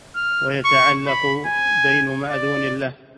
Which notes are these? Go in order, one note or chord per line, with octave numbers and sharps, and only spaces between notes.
F6
C#6
B5
G#5
D5